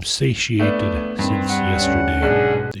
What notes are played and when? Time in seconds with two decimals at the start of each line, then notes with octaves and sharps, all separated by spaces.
0.59 A3 B3 D4
1.19 G2 D#3 C4
1.49 G3 F#5
1.80 D2 C#4
2.23 B1 G#2 B2 D4 G#4 F#6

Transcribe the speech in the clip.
satiated since yesterday. The